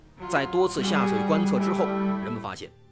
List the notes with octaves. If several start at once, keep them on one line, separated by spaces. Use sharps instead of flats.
F#3 F4
G3 F#4 G#4
A3 E4